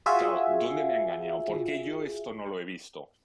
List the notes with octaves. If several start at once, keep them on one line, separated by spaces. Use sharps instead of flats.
F4 F#4 G#4 E5 G#5